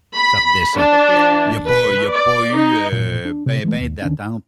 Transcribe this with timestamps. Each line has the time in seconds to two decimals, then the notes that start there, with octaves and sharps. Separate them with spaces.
0.16 B5
0.77 D4
1.65 B4
2.09 D5
2.54 D#4
2.92 E1 A1 A#2
3.25 D4
3.46 C3
3.64 E3 G#3 A3
3.80 D#2
4.02 D2 D#3 C#4 D4